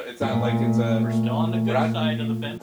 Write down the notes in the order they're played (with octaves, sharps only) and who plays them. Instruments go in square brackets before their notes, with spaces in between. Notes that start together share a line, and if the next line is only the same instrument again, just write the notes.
[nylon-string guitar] A#2 [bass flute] A3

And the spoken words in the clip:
It's not like it's a. We're still on the good not- side of the fence.